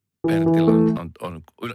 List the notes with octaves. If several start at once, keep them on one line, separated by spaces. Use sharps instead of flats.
E3
E3
A3